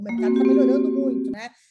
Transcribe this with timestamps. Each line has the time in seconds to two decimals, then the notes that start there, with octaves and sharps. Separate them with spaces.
0.09 A#3
0.18 F#4
0.27 C4
0.36 G4
0.45 C4